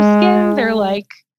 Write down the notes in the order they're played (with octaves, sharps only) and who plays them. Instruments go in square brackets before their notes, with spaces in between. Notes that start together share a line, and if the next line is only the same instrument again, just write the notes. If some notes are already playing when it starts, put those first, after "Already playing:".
Already playing: [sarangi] G#3